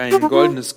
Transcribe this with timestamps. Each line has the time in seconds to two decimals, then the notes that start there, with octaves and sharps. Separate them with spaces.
0.11 G4
0.21 D#4
0.32 F4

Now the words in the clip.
ein goldenes